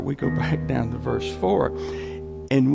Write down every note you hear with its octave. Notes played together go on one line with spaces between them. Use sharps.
D#2 B3 A#6
G4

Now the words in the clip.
we go back down to verse 4, and